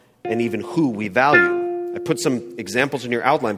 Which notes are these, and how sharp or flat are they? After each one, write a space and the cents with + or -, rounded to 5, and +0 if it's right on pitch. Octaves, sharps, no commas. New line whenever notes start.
F4 +15
F4 +5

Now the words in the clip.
and even who we value. I put some examples in your outline.